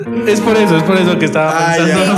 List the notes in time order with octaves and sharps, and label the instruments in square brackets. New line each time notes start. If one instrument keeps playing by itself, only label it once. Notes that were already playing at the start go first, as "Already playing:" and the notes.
[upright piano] A#2 [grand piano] A#3
[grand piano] B3
[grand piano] A#3 [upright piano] D#4
[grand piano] G#3
[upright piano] A#4
[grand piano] G3 [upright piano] G#3
[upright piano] A#2